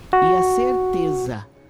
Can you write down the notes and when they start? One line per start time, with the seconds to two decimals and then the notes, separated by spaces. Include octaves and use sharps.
0.13 F#4